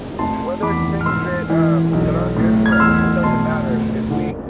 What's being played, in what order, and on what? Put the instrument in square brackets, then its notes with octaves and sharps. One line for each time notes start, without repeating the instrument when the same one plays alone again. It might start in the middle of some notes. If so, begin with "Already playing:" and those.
[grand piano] F1 A5 C6
E2 B5 D6
F6
G#2 C6 E6
E3
B1
A2
G#6
F6
E2 C6 E6
B2 A5 C6
D2
D3